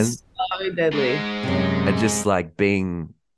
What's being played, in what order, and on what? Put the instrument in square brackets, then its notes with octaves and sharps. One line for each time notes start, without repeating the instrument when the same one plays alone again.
[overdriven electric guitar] G#2 G#3
[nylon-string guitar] F#2 C3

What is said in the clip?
Is so deadly. And just like being